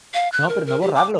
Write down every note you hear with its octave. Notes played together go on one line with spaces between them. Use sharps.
F5
F#6
A#4
A#4
G4
D6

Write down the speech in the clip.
No, pero no borrarlo.